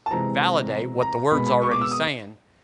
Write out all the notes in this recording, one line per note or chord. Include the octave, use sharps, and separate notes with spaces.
A5
C3 E3 G#3 C4 A#5
A#5
B2 G#3 B3 B5
B5
C#6
D6
E6
D#6